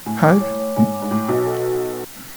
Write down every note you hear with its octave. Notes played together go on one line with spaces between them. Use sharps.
A2 G#5
D6
C#5
C#5
G#2 G#5
D6
G#2
A2 D6
B1 B2 F#4
A4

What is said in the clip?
her.